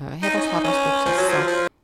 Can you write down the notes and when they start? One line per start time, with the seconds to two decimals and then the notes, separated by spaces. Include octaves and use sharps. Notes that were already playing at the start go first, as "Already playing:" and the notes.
0.23 D#4
0.37 C#4
0.43 D#4
0.64 C#4
1.06 F3
1.18 F#3
1.29 F3
1.47 F3